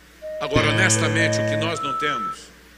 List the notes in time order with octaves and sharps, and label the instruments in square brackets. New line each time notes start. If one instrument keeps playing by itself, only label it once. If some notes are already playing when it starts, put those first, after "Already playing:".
[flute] D#5
[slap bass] A2
[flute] B4
D#5
E6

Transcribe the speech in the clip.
Agora, honestamente, o que nós não temos